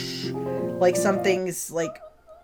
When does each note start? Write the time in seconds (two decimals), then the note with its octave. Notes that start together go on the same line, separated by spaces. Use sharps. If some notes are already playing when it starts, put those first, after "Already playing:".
Already playing: C3 F3
0.23 C3 F3 G4
0.34 G#4
0.46 C5
0.57 A#2 F3 C5
0.93 A#2 F3 D5
1.04 D#5
1.16 F5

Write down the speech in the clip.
Like something's like